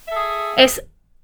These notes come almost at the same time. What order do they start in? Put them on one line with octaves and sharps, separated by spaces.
E5 A4 G#4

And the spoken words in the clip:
Es